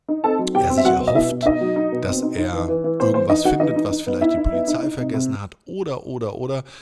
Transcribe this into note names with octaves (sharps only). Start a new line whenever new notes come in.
D#4
C4 A4 A5
F#3
B2 G4 G5
C4
E5
F#3 F#4 F#5
B2
D#5
B2 E4 E5
B2
E5
D#4 D#5
F#3
D#4
B2
C4
D#4
D#4
E3
E3
E3
B3 C5
E3 C5
D#4 D#5
D#4 F#4 F#5
E3 D#4 D#5
D#4
D#4
B3
D#4 E4 E5
D#4
B3
D#4
D#4
C3
C3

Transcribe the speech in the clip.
er sich erhofft, dass er irgendwas findet, was vielleicht die Polizei vergessen hat oder, oder, oder,